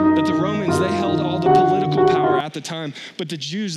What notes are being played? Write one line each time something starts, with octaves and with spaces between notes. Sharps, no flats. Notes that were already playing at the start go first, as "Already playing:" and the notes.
Already playing: F#2 D#4 D#5
D#3
F#2 F4 F5
D#3
D3 F#4 F#5
D3
F#4 F#5
F4 F5